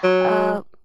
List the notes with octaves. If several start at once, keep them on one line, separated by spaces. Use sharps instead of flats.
F#3